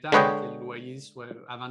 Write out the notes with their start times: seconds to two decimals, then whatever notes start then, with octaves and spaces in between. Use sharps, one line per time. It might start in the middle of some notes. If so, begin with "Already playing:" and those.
0.12 D3 G#3 B4 C#5 D#5 G5